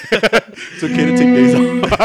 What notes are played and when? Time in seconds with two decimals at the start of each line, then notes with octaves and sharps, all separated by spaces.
0.88 F3 B3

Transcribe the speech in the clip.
it's okay to take days off.